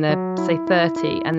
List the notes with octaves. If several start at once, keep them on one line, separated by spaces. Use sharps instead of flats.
F#3
E4
E4
E4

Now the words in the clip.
they're, say, 30, and